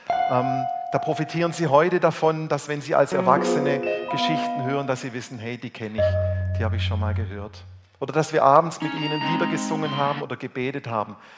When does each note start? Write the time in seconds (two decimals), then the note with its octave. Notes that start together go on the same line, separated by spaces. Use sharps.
0.10 F5 F#5
3.12 F#3
3.36 B3 F4 G#4 C5
3.83 D#5 E7
4.09 B3 F5 B5
5.98 F#2 D#5
8.82 C#4 D#4
8.98 A#5
9.21 G#3 C4 D#4 A#5
9.84 B2 C6
10.02 D#2 D3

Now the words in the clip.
Ähm, da profitieren sie heute davon, dass wenn sie als Erwachsene Geschichten hören, dass sie wissen, hey, die kenne ich, die habe ich schon mal gehört. Oder dass wir abends mit ihnen Lieder gesungen haben oder gebetet haben.